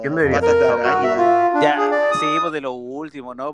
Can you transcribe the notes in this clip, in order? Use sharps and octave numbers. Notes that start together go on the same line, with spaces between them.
F2
A#4
F#4
E5
F4
D4
G#4
D5
D#6